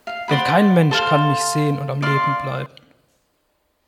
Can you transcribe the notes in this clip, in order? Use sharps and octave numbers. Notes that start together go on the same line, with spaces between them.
F5
C5 D5 F#5 B5
A4 C5 F5
D5 F5 C6